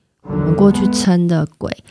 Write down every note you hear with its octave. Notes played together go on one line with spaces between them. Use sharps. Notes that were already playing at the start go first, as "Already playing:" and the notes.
G1 D#2 D3 D#3 F#3
G#3 A3 B3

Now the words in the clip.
我们过去称的鬼，